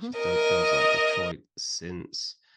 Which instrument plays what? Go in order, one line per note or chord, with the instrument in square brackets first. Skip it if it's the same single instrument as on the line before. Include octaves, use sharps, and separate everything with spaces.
[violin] A#4 D#5